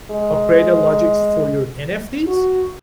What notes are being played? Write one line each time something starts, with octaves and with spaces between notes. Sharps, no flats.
G#3
F#4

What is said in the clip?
upgraded logics for your nfts